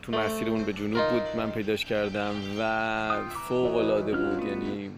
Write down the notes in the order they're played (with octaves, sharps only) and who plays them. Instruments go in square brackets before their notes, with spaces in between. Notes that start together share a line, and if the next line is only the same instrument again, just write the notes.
[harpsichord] A3
D#4 F4 A#4
[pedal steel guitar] F4 G5 D#6
E3 A#5 D6
[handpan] F#4 C#5 D#5
B4 D#5
[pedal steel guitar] F#3 F6 [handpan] C#4 D4 F4
[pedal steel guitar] A3 B3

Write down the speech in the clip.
تو مسیر اون به جنوب بود من پیداش کردم و فوق العاده بود یعنی